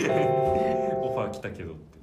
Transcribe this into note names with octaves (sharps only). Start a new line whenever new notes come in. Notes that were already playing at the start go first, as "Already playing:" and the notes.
F#4 G4 A#4 C5 E5 G5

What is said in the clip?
オファー来たけどって。